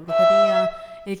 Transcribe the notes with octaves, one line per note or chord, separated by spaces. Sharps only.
E5